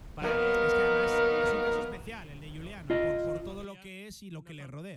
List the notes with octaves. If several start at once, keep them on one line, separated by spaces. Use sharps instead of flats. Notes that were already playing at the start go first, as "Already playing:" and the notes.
F#3 A#3 B3 D#4 A#4
F4 D#5